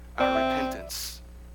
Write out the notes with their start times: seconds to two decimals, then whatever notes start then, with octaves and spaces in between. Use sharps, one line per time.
0.20 C4 D5
0.35 E5